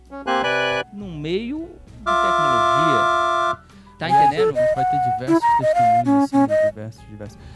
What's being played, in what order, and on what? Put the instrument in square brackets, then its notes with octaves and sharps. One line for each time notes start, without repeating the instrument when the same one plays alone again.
[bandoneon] C#4
A#3 C4 G4 C5 G#5 F#6
C3 B4 D5 G#5 B5 F#6
[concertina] F4 E5 D6 F6
[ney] G#5
A4
D#5
F#5
E4
A#5
D#5
F5
C#4
C#4
D#5